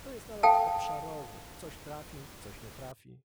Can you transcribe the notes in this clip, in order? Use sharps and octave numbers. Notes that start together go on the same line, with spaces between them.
A4 F5 G5 A5